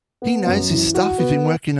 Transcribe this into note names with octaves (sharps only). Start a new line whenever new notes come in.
B3
F#2
E3
F#4
B3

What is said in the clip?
He knows his stuff. He's been working